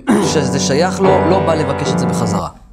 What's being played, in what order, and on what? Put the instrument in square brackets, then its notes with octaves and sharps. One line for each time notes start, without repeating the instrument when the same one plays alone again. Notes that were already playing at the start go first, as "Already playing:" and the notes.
[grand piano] F#2 D3 G3 B3 [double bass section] F#3
[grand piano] F#2 D3 G3 B3
[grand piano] F#2 D3 G3 B3 [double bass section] F3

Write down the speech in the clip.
שזה שייך לו, לא בא לבקש את זה בחזרה.